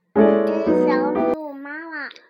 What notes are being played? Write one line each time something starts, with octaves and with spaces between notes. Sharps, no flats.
G#3 C#4 E4 A4 D5
F#3 B3 D#4
B3 E4 G4